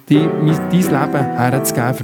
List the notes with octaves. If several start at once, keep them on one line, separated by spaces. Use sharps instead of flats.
C3 D#3 F#3 A3
F#2 D#3 F#3 B3
E3 G3 C4 F#4
E3 B3 F#4
D#3 A3 E4 G4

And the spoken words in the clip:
die, mein, dein Leben herzugeben für